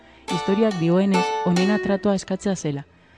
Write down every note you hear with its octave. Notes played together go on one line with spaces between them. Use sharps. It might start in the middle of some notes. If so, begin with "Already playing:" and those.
A4 D5 F#5
F#4
A4 D5 F#5
F#4